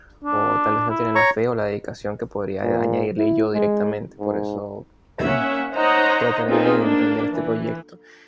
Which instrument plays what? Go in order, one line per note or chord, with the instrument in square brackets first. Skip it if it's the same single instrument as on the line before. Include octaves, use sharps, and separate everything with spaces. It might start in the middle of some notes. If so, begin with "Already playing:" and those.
[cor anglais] D4
E4
[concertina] C#5 A#5 C#6
[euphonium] A#2
E4
G#3
G#2
[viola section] A#3 C#4 E5 F#5
D#4 C5 C#5 D#5 F#5 A#5
B3 C4 D#4 F4 G#4 A4
A#3 D4
E3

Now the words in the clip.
o tal vez no tienen la fe o la dedicación que podría añadirle yo directamente. Por eso trataré de emprender este proyecto